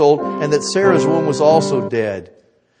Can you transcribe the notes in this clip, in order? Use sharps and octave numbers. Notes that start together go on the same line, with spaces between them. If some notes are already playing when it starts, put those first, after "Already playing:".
G3 C4 F4
C3 G3 C4 G4 C5
D3 G3 D4